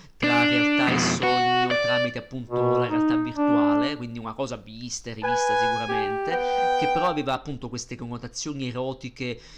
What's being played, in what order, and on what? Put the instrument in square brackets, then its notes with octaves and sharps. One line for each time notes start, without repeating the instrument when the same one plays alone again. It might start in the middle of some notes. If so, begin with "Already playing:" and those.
[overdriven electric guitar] D4
F2 B2
F#4
D5
[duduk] B2
D#4
D4
[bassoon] B4 [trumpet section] G#5
[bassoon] G4
[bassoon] B3 [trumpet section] G5